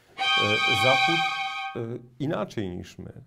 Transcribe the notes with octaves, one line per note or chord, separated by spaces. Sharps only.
G5 C#6 D#6